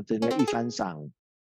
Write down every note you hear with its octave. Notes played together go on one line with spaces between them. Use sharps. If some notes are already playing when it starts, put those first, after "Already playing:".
C#4
C4
A4
G#4